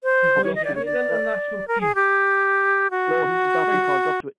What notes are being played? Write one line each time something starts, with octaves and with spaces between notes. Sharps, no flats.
C5
C#5
D#5
D5
C#5
D5
A#4
G#4
G4
F#4